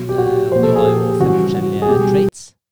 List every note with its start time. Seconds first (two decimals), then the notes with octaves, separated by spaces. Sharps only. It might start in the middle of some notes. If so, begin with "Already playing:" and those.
Already playing: B2 F#3
0.09 G4
0.18 F#4
0.52 A#2 F3 C5
0.63 A4
0.75 G#4
0.86 G4
1.20 C#3 E3 G3 F#4
1.55 F#4
1.82 G#4
1.88 B2 G3 G4